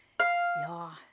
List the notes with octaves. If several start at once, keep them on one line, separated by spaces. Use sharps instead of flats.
F5